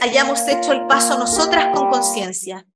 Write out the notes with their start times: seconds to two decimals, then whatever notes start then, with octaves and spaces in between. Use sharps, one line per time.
0.12 A#3
0.51 F4 A#4
0.92 A#3
1.32 G4 A#4
1.74 G3